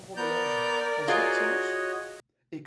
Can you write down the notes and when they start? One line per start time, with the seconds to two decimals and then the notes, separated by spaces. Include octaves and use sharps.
0.17 B3 A#4 D5 A#5 G6
1.08 F4 F#4 G#4 C#5 D#5